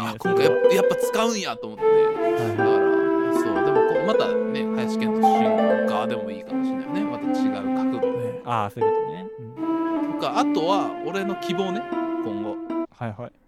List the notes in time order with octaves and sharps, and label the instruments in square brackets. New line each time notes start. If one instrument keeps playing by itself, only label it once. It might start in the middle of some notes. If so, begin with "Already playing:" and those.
[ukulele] G4
B4
B4
C5
B4
[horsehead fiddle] A4
F4
[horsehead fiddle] E4 [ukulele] G4
[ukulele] F4
G4
A4
C5
[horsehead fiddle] A3 [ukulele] B4
[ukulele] G5
F5
E5
D5
C5
[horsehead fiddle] C4
D4
C4
C4
[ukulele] B4
A4
[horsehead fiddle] E4
D4
D4
F4
[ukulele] E4
E4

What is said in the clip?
あ今回やっそぱやっぱ使うんやと思ってれははいだはい。からそうでもこまたね林健人主人公側でもいいかもしれないよねまた違う角度で、ああ、そういうことね。うん。とかあとは俺の希望ね今後はいはい。